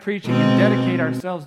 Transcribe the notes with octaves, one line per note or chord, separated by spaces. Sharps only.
B2 G#3 C4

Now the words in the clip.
preaching and dedicate ourselves